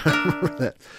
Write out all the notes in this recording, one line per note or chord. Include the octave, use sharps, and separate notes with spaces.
D4 A#4 E5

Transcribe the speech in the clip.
I remember that.